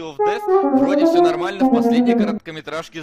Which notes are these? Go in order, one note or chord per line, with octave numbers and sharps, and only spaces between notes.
G#4
F#4
G4
C#4
C4
C#4
D4
E4
F4
C4
A#3
A#3
B3
A#3
G#3